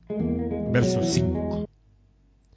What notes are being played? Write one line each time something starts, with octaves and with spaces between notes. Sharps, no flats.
G#3
E2 A#3
A#3
G#3
B2
F#3
E3
E2 F#3
G#3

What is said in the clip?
verso 5.